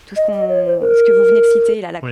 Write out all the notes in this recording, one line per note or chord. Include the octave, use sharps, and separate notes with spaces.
D#5
D#5
C#5
C5
A#4